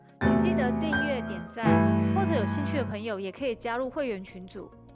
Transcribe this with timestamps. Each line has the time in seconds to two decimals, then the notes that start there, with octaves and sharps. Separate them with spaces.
0.21 E2 C3 F#3 A3 A6
0.92 G6
1.63 G2 E3 A3